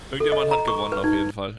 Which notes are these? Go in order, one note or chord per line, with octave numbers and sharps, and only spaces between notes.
A4
D#5
A#5
C#6
B4
D#4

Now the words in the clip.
Irgendjemand hat gewonnen auf jeden Fall.